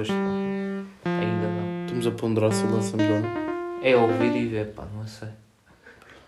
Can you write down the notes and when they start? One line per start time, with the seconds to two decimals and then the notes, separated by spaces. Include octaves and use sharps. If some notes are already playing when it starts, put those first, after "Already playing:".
0.09 G3
1.06 F3
2.51 G3
2.99 D#4
3.24 F4
3.36 D#4
3.48 F4
3.95 F4
4.09 C4
4.20 D4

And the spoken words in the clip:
este, pá. Ainda não. Estamos a ponderar se o lançamos ou não. É ouvir e ver, pá, não sei.